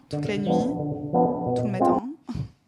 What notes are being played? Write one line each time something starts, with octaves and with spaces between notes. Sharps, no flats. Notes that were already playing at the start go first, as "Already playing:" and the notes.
D3
F3 B3 D4
D3
F3 B3 D4
B2
G#3 C4 F4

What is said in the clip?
Toute la nuit, tout le matin,